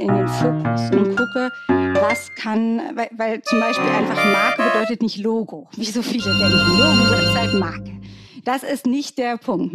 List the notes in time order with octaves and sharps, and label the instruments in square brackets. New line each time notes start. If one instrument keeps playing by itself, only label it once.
[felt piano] B1
D#3
A#2
G3
F6
F#2
D5
C7
[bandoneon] D5 D#6 [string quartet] D#5
[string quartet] D3 F#3 C4
[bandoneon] D5 D#5 F5 [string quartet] D6
[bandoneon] F4 C#5 D#5 [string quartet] E5
[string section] G#1 G2 C5 F6